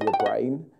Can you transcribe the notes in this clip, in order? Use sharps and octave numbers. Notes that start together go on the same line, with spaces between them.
D#5
A5
G5
F#5
D#5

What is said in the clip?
your brain